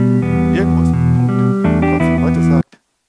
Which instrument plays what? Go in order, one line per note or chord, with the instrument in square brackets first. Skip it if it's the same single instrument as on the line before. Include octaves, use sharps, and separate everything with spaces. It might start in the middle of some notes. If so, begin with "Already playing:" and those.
Already playing: [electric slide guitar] B2 G3
E2 B3
E2
B2
G3
E2 A3 D4
D4 G4
E2 B3 E4
B3
E3